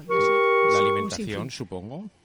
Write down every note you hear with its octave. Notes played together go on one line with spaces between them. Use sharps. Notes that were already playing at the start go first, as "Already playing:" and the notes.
G4 A#4 C#6